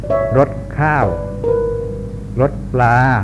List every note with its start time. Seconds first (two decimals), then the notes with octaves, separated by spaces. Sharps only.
0.04 D5
0.10 C#5 E5
1.02 B4 D5
1.44 A#4
1.48 B4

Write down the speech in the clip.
รสข้าวรสปลา